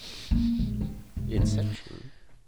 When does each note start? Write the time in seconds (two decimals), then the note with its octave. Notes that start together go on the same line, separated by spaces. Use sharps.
0.31 A#3 D4
0.59 A#1 G#3
0.81 C4
1.17 E1
1.37 G#2 A3